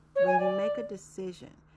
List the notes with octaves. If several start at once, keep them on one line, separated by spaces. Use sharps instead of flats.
C#5
G#5
D5